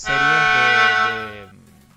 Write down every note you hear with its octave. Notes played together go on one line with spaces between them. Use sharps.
A3 F#5